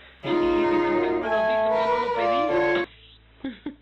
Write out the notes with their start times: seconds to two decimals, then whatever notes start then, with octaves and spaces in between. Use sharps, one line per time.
0.24 C#3 D#4 F4
0.94 F#2
1.24 A3 G#5
1.70 A#4 B4
2.17 F4 D5
2.48 D3 F4 C#5